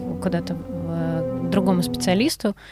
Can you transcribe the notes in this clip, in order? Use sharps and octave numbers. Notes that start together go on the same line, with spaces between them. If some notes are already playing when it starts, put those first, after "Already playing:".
Already playing: F#2 B3
C4
E2 B2 C4
B3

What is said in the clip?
куда-то к другому специалисту,